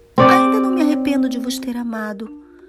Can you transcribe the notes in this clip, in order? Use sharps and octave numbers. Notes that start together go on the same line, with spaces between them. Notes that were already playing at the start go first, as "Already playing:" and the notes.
C4 D5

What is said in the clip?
ainda não me arrependo de vos ter amado.